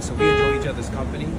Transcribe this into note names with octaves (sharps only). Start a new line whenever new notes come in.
G#4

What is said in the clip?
So we enjoy each other's company.